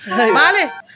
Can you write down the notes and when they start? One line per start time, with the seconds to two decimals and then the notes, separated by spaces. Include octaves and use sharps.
0.11 F#4
0.20 A5
0.29 A#4
0.38 G5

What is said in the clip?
Vale?